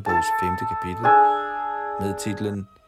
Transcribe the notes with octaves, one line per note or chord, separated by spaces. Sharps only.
A4 A5
D4 G#4 G#5 E6